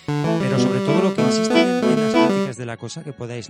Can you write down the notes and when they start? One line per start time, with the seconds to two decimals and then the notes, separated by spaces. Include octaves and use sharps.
0.08 D3
0.24 E3 A3 E4
0.40 G3
0.56 B2
0.87 A3 E4
1.18 B2 A3
1.50 A3 B3 E4
1.82 B2 A3
1.97 A3
2.13 A3 B3 E4
2.29 G3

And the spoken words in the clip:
Pero sobre todo lo que insisten en, en las críticas de la cosa que podáis